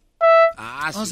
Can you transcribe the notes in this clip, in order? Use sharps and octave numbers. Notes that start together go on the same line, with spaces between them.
E5